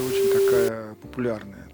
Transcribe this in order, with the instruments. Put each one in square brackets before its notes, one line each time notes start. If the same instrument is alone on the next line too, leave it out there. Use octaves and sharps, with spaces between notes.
[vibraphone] G4